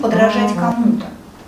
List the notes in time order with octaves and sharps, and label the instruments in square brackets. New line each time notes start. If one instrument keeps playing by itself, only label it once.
[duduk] F3
G#3
F3